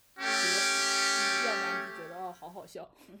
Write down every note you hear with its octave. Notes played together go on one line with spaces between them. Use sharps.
A3 C#4 G4